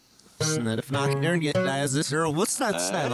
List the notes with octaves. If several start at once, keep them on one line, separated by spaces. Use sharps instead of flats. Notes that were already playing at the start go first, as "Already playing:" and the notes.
D#3
C#3
F#3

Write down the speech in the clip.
Sned if not there and get as this girl. What's that style